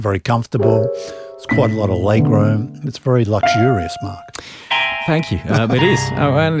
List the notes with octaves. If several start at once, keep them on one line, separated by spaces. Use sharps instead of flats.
G4 G#4 A#4 C5 C#5 E5
A2 B6
D3 A3 B3
F5
E5 G5 G#5 A#5 C6
C2 G2 G#4 A#5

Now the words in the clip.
very comfortable. It's quite a lot of leg room. It's very luxurious, Mark. Thank you. Um, it is, oh, and